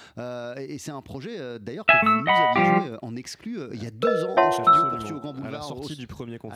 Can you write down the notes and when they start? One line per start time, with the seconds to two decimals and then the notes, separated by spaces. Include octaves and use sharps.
1.89 E5 G#5
2.02 A3 E6
2.27 D#5 F#5 B5
2.56 F3 G3 F4 G4
4.03 A#4 B4 D#5
4.37 F4 C#5 E5 F#5 A5 C6
4.67 E6